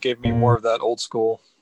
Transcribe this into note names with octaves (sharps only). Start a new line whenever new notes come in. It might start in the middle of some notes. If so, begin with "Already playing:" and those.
A#2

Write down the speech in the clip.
gave me more of that old school,